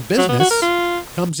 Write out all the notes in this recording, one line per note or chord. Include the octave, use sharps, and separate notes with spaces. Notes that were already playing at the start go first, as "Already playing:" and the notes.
F#3
B3
F#4
A#4
F4